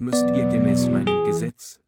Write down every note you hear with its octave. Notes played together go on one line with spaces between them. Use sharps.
E2 B2 F#3 B3 D5
E3 G#4